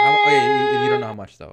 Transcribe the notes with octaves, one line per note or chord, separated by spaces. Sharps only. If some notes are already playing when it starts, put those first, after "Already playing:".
Already playing: G#4